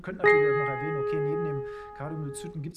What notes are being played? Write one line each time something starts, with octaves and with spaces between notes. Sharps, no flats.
G#4 A#6 C7